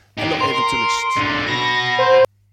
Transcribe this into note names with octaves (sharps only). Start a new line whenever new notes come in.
D#4 G4
A#4 C6
B1 D3
F#4 B4 A#6
C5